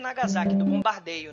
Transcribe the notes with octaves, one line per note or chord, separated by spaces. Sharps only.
G3
G3
C#4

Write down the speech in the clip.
Nagasaki, do bombardeio,